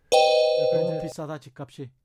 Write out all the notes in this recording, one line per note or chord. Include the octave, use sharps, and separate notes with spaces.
B4 C5 D#5 G5